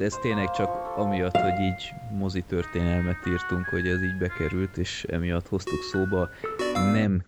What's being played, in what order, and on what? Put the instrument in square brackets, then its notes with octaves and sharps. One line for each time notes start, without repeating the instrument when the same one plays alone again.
[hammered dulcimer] C5
A#3
C#6
F3
A4
[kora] F5
[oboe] D#4
F#4
G#5
F4
[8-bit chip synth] F#4
[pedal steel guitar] F#6
A4 E6
[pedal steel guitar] B3 D4 [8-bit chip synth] F#4 D5
[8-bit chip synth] F5 E6